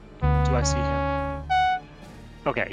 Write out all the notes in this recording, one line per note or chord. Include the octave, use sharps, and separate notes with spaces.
D2 B3
C#4
F#5